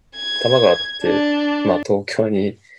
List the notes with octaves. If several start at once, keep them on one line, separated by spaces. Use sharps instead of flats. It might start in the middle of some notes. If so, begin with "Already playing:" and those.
G#6
D4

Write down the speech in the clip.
摩川って、まあ東京に